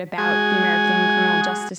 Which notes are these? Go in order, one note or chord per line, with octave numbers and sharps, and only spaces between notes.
G#3 F#4 G#4 G#5